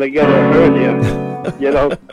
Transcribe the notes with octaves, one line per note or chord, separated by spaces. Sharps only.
C#3 F#3 A3 B3 C4 D4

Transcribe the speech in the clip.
to get a hernia, you know.